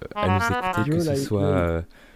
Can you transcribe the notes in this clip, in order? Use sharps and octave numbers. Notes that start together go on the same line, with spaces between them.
G#3
F#3
A#3
B3
F#3
F3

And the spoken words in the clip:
à nous écouter, Yo, que ce soit euh,